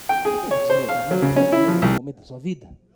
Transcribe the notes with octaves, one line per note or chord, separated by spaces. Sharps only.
G5
G#4
C#5
C5
F5
F#3
C#3
C#4
E4
F3
C2